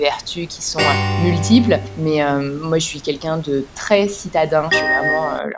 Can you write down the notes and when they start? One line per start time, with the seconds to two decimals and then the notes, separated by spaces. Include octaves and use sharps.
0.78 G2 F#4 A#5 C6
4.71 C4 D#4 G4 A#6